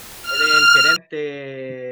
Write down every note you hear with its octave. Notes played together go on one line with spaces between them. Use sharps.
F6